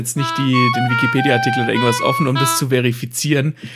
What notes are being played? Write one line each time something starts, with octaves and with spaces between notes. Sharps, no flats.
E4
C#6
F#5
A#4
G5
B4
C#6
E4